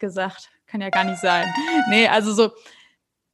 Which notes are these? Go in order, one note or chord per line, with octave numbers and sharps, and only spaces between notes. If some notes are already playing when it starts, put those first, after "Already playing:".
F5
F#5
A#5
A#5
F#5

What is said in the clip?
gesagt? Kann ja gar nicht sein. Nee, also so,